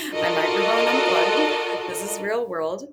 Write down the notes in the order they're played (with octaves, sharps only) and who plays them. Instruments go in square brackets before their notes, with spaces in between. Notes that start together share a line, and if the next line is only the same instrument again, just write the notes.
[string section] F4 F#4 A4 A#4 D5 D#5